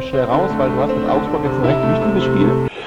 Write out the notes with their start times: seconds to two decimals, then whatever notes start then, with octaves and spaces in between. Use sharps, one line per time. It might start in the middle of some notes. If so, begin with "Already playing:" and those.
Already playing: C4
0.13 C4
0.32 D3
0.50 A3
0.69 A3
0.89 C4
1.07 D3
1.27 D3
1.45 C3
1.64 E4
1.83 A3
2.02 C3
2.21 C3
2.40 A3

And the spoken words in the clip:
schnell raus, weil du hast mit Augsburg jetzt ein recht wichtiges Spiel